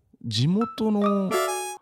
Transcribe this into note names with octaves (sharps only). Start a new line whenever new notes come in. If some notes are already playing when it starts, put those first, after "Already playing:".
E6
D#5 D6 D#6
F#4 A4 D5 E5 F5
G#5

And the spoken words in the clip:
地元の